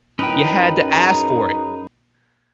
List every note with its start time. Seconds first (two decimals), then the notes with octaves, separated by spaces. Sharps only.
0.19 F#2 C#4 D#4 E4 B4 G5
0.93 G#4 A#5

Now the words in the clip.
you had to ask for it.